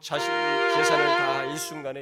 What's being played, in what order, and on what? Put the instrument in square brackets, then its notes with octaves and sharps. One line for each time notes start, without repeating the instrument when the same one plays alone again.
[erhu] F4 [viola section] G4 A#4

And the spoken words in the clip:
자신 재산을 다 일순간에